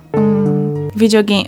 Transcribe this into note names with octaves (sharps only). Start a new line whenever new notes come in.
D3 A4
D3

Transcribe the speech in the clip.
um videogame.